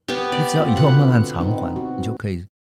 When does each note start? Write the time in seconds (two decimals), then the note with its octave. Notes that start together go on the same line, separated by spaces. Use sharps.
0.08 B3 G4
0.32 D5
0.58 C4 F4 A4
0.77 B2 D3 B4 F#5
1.40 B3 C4 D#4
1.76 F#4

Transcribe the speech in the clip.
你只要以后慢慢偿还，你就可以